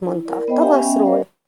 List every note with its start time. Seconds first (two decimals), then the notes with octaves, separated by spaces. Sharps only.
0.08 E4
0.25 A#4 D5
0.48 B3 C5 D#5 G5 B5
0.62 G4 E5 F5 G5 G#5
0.77 B3 C#4 E5
1.05 A#4 C5 D#5 F5